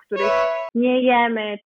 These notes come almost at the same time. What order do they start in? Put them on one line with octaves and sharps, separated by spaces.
C#5 B4 E5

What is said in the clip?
których nie jemy.